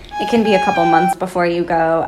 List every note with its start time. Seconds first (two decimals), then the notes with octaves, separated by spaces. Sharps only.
0.13 G#5
0.45 G#5
0.75 G5